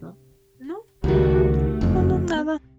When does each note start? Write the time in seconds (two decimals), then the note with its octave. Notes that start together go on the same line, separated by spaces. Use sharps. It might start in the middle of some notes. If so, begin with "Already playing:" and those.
1.04 C#2 D#3 G3 A3 F#4
1.48 A3
1.81 F#1 F2